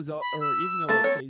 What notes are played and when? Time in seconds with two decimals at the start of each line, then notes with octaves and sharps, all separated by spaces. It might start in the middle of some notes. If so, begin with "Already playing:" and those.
0.21 B5
0.41 E6
0.89 A3 A#3 A4 A6
1.04 C4 C#5 C#7